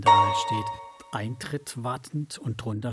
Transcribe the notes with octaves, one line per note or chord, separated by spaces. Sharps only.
C#5 A#5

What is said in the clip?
da halt steht Eintritt wartend und drunter